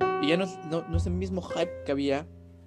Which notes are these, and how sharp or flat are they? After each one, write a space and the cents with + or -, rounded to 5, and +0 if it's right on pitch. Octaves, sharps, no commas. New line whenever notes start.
F#4 +30
C5 +5